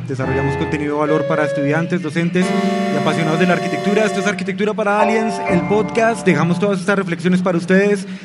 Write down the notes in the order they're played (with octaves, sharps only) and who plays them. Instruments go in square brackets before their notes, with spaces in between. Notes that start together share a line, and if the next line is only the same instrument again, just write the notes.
[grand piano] F2 E3 [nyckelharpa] G#4 A5
[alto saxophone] C#5
[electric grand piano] G3 A3 [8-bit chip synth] F#4 D5 F5
[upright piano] G4 D5 F5 A5
C2 D3 D5 C7 D7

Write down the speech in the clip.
Desarrollamos contenido de valor para estudiantes, docentes y apasionados de la arquitectura. Esto es Arquitectura para Aliens, el podcast. Dejamos todas estas reflexiones para ustedes